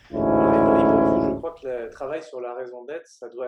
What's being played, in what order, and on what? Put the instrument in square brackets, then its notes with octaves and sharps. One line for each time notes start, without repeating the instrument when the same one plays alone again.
[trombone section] A1 D2 G#2 C#4 E4